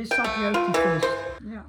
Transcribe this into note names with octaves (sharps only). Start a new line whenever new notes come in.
G5
A3
F4
E3
C5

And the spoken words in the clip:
is zat jeugd die vist. Ja,